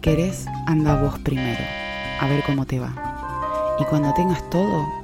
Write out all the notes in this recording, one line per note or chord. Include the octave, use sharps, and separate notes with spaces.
C3 D5
G#5
F#1 G#2 D#5 G5 D#6
C#5 D#5 F5 G5 B5
D4
C5
D#5
B5
A5
A#5